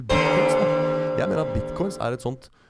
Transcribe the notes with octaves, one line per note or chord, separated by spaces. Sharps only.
D#2 D3 C5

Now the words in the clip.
bitcoins. da Jeg mener at bitcoins er et sånt